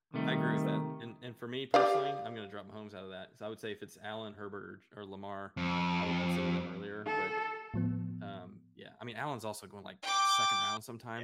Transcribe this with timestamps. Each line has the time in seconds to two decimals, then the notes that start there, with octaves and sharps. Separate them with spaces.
0.14 C3 D#3 G3 A3
1.74 G4 D5 F5
5.57 F2
7.07 A4
7.74 A2 F3 B3
10.03 G5 D6